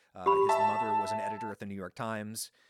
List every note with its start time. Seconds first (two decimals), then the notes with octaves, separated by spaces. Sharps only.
0.26 G4 B5
0.49 E5 A5